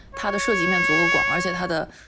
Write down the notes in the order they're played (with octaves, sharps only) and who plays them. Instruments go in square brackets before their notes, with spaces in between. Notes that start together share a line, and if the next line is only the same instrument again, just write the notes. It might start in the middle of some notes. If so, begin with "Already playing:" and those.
[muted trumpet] C#5